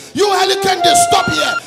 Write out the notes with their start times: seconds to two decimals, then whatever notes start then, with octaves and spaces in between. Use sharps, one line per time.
0.21 G4
0.78 F5
1.19 F6